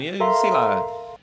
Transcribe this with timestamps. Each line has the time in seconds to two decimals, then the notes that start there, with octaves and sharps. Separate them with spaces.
0.20 A4 A#4 E5 F5 A#5 C6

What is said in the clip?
E sei lá,